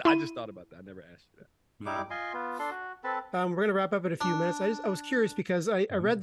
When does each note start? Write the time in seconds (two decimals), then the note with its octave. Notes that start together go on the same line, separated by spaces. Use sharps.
0.05 E4 B5 D#7
1.86 G3 D#4 E4 D6
2.10 F4 D#5 G#5 C6
2.34 B3 F4
2.59 D4 A4 C6
2.71 F#4
3.04 C4 A4 B4 A5
4.21 D4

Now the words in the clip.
I just thought about that. I never asked you that. Yeah. Um, we're going to wrap up in a few minutes. I just I was curious because I, I read mm-hmm.